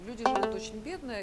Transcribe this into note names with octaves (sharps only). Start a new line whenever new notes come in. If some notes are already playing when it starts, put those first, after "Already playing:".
C4
G3
A3